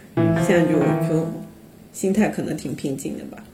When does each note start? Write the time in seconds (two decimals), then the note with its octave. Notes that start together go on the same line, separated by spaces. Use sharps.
0.17 E3
0.36 F3
0.55 F3
0.73 E3
0.81 D#3
0.88 E3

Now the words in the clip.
嗯，现在就就心态可能挺平静的吧。